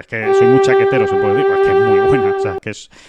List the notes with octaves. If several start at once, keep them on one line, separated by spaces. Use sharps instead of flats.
G4
G4